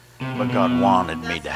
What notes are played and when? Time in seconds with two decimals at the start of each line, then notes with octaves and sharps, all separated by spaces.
0.21 C3
0.35 B2
0.49 B2